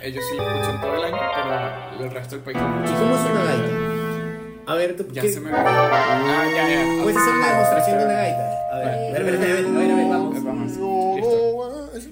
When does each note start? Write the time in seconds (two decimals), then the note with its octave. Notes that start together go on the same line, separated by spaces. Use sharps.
0.17 B4 A#6
0.39 G#2 G4 G#4 D5 D#6 A6
0.82 B4 C#5 E5
1.13 C5 C#5 D#5 F5 A#5 C6
1.32 F5 A5 D6 G6
1.49 G4 C#5 E5 F#5
2.54 E2 A#2 E3 B3
2.82 A3
5.51 F#2 A2 B3 D#4
5.65 A4 D5 G5
5.91 E5 F5 A#5 C6
6.24 A#5 C#6
7.16 C6 D#6 F#6 A6 A#6 C#7
7.47 D#5 F5
9.66 A#3 C#4 D#4